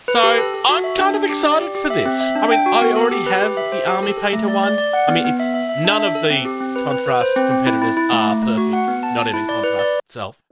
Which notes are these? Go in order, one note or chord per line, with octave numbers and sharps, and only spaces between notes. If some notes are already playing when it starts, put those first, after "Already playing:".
B4
G4
A4
A4
F#4
E5
D4
D4
G4
D5
G4
G4
E5
C4
E5
D4
G5
F#4
B3
A4
G4
B4
G4
E5
C5
G4
A4
A4
A3
D5
D5
D5
F#5
B3
B3
E5
E5
E5
D4
E5
A4
C4
G4
C4
B4
B4
B4
C5
C4
C4
E4
E4
E4
A3
A3
A3
F#4
F#5
B3
A5
A5
E4
D5
B4
D5